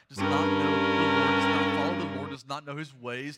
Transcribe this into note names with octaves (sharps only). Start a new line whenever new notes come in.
G2 C#4 A#4